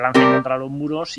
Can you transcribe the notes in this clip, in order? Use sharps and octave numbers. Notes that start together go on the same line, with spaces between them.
C3 G3 C4 G4 A#4